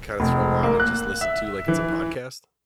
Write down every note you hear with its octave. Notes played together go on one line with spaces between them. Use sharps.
F1
A#3
F#6
E5
E3